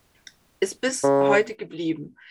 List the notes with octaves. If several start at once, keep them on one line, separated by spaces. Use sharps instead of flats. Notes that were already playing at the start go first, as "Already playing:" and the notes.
C#3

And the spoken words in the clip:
ist bis heute geblieben.